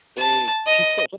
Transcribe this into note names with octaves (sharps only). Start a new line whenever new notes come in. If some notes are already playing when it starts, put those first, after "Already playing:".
A5
D#5